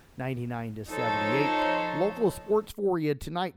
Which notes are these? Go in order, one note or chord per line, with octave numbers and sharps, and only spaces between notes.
F3 D#4 A4 C5 C#5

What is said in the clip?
99 to 78. Local sports for you tonight.